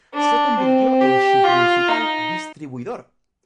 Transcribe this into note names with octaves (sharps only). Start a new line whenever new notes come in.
D4
C4
G4
F4
D#4